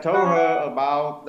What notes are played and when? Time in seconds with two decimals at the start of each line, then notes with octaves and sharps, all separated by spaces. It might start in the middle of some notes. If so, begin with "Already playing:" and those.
0.14 F#4
0.25 C#4
0.36 F#5